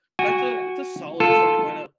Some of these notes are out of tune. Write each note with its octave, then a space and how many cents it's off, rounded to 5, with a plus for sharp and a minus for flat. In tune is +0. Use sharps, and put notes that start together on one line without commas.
F#4 +0 G#5 -30
F4 +0 A4 +0